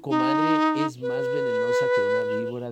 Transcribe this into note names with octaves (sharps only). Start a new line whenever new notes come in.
D#4
B4